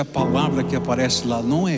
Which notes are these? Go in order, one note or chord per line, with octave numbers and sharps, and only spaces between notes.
F#1 F2 C#3 F3 A3 B5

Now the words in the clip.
a palavra que aparece lá não é